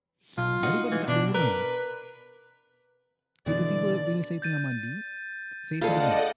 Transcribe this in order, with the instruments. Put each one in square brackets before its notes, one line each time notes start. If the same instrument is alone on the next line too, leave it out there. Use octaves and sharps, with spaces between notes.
[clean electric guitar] B1 [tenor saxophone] F4
[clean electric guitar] D#4 F#4
[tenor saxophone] E3
[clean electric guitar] B2 [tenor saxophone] D4
[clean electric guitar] A#4 [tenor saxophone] B4
[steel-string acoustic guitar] B2 D3 E3 [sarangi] D5
[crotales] G6 A6 D#7
[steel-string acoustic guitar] D2 A4 [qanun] F4 G#4 F5 [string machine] D5 D#5 F#5